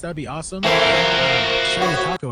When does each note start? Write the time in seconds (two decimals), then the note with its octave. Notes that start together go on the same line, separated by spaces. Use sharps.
0.64 E3 A3 C4 F#4 A#4 F5
0.93 F3
1.80 B3 F#4 C#5